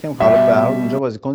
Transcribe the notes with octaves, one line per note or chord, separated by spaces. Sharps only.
B2 G3 E5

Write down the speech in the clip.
کنم حالا به هر اونجا بازیکن